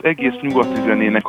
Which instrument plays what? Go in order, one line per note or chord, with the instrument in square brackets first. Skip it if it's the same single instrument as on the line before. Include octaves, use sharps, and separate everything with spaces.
[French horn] B3
[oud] G3 [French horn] C4
[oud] F#3
G3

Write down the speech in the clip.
egész nyugati zenének